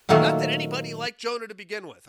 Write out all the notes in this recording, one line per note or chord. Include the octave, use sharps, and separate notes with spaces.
A#2 D#3 F#3 A3 A#3